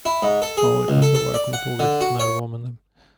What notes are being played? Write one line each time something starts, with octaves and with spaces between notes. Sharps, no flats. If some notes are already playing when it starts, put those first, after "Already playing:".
E4
G#2
A4
G#4
C#2
A4
A4
D5
F#5
D3
F#4
C#5